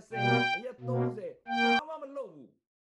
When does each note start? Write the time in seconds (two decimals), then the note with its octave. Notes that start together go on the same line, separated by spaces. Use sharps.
0.13 B2 G3 A#3 G5
0.80 B2 A#3
1.48 A#3 G5